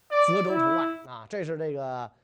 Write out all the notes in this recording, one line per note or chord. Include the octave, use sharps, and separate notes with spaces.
D5
E4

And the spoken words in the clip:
泽州城外啊，这是这个。